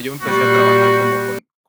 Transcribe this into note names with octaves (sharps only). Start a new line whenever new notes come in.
A#2 G3 F#4